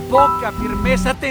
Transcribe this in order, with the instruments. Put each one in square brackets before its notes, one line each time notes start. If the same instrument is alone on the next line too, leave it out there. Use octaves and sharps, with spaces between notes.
[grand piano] B5 E6
[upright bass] B3 D4
G1 D#2
E1 F#3